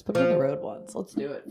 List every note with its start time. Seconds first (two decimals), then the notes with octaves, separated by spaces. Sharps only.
0.15 F3